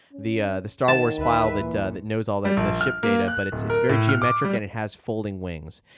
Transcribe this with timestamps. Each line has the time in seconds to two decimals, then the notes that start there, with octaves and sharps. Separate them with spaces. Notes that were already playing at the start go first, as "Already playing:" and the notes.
0.13 C#4
0.88 D#3 A5
1.19 D2 B4 E5
1.59 A#2 E3
2.45 G3
2.57 A#1
2.81 F6
3.03 A#3
3.28 F#6
3.52 D1
3.70 A#4
3.89 A2
4.09 F6
4.22 D6
4.44 G3